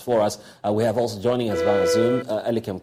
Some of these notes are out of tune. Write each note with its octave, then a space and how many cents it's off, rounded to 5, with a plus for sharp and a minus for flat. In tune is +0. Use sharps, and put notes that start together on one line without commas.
E4 +20 B4 +0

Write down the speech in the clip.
for us. we have also joining us via Zoom, Elikem